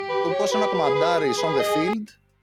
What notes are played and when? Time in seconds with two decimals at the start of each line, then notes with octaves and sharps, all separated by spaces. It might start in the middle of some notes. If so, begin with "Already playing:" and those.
Already playing: G4
0.09 B4
0.32 C#5
0.52 G4 B4
0.74 B4
0.85 G#4
0.95 B4
1.17 G#4
1.38 B4
1.60 D#5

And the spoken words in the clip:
του πώς είναι να κομμαντάρεις on the field